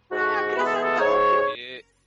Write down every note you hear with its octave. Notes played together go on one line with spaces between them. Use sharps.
G#2 F#4
E3 G#3 B3 B4
A4
G#4
A4
G#2 C#5